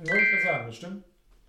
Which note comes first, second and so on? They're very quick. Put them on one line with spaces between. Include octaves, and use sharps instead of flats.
B6 G6 C7 D7